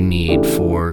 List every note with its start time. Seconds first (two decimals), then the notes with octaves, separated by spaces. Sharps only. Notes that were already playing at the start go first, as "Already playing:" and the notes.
Already playing: C#3 E3 A3
0.28 C#3 E3 A3 D4 G4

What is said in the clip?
need for